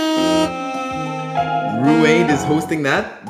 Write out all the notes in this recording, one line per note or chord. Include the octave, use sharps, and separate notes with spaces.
F2 C4
C#4
D#3
F5 G#5
E2 A#3
F#1 C#3 F#5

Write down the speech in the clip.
Ruade is hosting that.